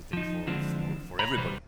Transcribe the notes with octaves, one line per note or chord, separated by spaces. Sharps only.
F3 D#4
D3 E3 F3 G#3 C4 D4
C#5 A#5 B5
B2 E3 G3 B4 C5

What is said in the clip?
think for for for everybody